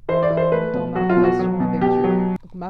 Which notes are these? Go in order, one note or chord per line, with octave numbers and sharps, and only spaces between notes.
E3 C5
D5
E3
C5
A3 B4
B2
F#3 F#4
F4
B2
F#4
F#3
B2
B2 G4
F#3